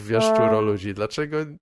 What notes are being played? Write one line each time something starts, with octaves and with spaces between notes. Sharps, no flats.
A3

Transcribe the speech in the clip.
w jaszczuro ludzi. Dlaczego?